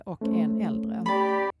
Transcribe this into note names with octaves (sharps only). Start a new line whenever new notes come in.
A3 C#4 C5
G4 D5 B5